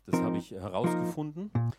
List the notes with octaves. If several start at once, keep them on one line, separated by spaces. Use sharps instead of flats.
F3 C4 D#4 A#4
F3 A#3 D#4 A#4
A#2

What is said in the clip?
Das habe ich herausgefunden